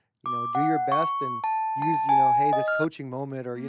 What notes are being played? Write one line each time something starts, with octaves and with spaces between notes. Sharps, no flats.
D6
F#5
C#6
A5
A5
G#5
D#5
F6